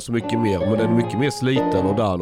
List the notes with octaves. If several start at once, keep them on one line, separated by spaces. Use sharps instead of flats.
F#3 D4
C#5 D5
A#2 F3
G#4
F3 D4 A#4 D#5
C#3 F#3